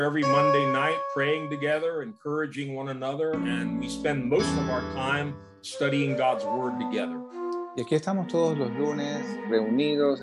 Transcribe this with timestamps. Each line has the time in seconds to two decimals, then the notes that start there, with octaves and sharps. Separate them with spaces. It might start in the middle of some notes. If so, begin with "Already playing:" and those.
0.22 C#5 G#5
3.33 A#1 A3 C#4 B4 D5
4.39 E2 G2 C#3 E3 A4 G#5
5.72 C5
5.90 A#4
6.07 D5
6.27 C#5
6.44 A5
6.62 B3
7.31 F4
8.09 G#3 B3 A#4